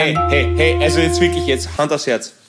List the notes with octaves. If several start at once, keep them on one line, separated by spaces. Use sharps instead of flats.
E2 F4 F5 E6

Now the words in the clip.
Hey, hey, hey, also jetzt wirklich jetzt Hand aufs Herz.